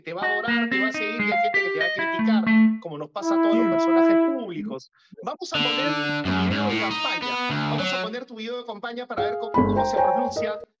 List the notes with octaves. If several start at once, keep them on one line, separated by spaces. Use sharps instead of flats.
F#4
A#3
C4
D#4
G#3
F5
G4
D#5
E4
A3
A3
E4
D3
F#2
G#2
A2
D#4
B3
D2
F#3
G#4 F5
G1 G#3 B5
C5 G5 A#5
C5 C#5 G5 G#5 A#5
A#4 D#5